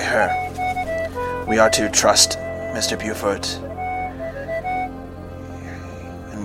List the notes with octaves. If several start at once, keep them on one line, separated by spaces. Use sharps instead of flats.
G#5
F#5
F#5
F#5
E5
B4
F#5
E5
E5
C#5
E5
F#5
E5
C#5
E5
F#5